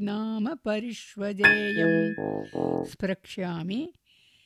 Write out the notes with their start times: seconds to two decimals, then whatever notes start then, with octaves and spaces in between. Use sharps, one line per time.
1.44 G#6 A6 D#7
1.76 E3
2.17 G#1
2.53 F1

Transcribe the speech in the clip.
नाम परिष्वजेयं। स्प्रक्ष्यामि